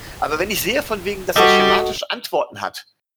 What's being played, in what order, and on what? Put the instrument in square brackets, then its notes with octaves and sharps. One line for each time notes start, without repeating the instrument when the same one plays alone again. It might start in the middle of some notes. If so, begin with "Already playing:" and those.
[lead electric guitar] G3 [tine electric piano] F#4 A4 D#5